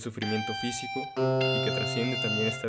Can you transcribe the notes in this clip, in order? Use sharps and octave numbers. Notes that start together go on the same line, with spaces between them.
G5
C3
F5